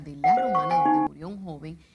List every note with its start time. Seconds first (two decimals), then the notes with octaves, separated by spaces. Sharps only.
0.24 F#5
0.37 C5
0.55 C#6
0.71 G#5
0.85 D#4